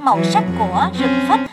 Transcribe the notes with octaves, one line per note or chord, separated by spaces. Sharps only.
E3 F#3
F2 F#3
C4 C#4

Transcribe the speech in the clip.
màu sắc của rừng phách.